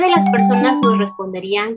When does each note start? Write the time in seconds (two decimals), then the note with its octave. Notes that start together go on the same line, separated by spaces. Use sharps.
0.09 G5
0.16 G3
0.26 F#5
0.38 G3 G5
0.54 A5
0.61 D4
0.68 B5
0.83 G3 C#6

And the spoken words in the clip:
de las personas nos responderían